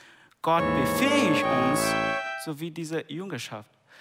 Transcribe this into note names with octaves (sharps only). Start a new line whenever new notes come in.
D#2 G#2 E3 C#5
A#3 D4 A4
A1 D#5 G5 G#5
E5 G5 G6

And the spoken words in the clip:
Gott befähigt uns, so wie diese Jüngerschaft.